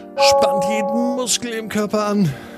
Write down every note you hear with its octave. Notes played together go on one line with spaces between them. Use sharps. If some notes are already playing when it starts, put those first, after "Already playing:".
C#5 G#5 C#6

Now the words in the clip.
Spannt jeden Muskel im Körper an.